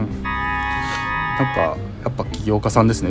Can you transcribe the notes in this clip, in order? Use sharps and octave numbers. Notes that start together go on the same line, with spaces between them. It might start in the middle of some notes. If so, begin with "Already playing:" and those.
G#5 A#5 B5 C#6 D#6 A6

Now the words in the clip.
なんかやっぱ起業家さんですね。